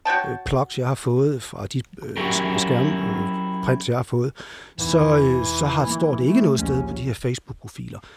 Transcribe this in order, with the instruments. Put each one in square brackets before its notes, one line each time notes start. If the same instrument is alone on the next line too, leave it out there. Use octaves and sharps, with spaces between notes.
[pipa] F#4 C#5 G5 A5
[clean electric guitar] F#3 C#4 E4 F#4 G4 A#4
[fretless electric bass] F#1 E2 [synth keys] G#2 [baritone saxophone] E3
[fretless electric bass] E1
F3 A#3
[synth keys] A3
[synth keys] A#1 D#2 C#4 [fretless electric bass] F3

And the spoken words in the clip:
øh, plugs, jeg har fået fra de øh, skærm, øh, prints, jeg har fået, så, øh, så har, står det ikke noget sted på de her Facebook-profiler,